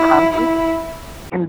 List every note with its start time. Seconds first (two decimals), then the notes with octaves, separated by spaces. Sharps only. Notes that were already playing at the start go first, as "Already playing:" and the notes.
Already playing: E4
0.33 E4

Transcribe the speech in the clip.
country, and